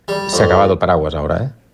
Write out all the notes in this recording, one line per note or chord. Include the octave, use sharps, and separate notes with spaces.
G3
F2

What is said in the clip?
se ha acabado el paraguas ahora, ¿eh?